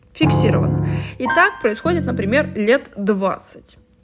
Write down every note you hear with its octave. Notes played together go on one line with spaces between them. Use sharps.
D2 G#2 F3 G#5 C6
A#5 C6 G6
F#1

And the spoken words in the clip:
Фиксировано. И так происходит, например, лет 20.